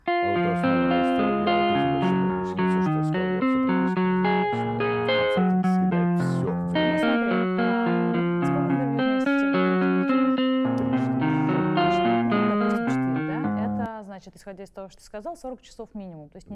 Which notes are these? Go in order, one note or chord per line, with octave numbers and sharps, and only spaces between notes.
F4
F3
C4
F4
G#3
F4
C#3
F#3
F#2
F#3
D#3
F#3
C4
F#3
F#3
G#4
A#2
G#4
C5
F#3
F#3
F3
C3
F2
D#4
A#3
F#3
A#3
F3
F3
C#3
C#3
C4
C#4
F#3
C#4
C4
C4
A#2
C3
D#3
F#3
F4
A#2
G#3
A#3
C3
D#3
G#2